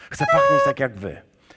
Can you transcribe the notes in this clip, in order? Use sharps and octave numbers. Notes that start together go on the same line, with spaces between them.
G#5
E5
C#5